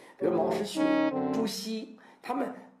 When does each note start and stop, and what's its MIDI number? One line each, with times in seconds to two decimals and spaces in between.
0.21 0.61 38
0.21 0.61 45
0.21 0.61 54
0.21 0.61 67
0.21 0.61 73
0.76 1.09 51
0.76 1.09 61
0.76 1.09 63
1.11 1.43 42
1.11 1.43 50
1.11 1.43 60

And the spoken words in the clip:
比如毛时旭、朱熹，他们